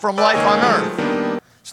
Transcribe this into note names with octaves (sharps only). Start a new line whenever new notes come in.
B4 D5 G5 E6
C#2 D#3 A#3 C#5 D#5 G#5
D#3 F3 F#3 G#3 A3
D#3 G3 A#3 B3 D4